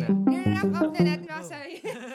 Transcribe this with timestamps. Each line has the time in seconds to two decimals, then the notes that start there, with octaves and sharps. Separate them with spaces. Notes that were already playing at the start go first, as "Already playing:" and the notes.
Already playing: E3
0.09 G3
0.27 C4
0.45 G#2
0.63 G3
0.81 D#4
0.99 F3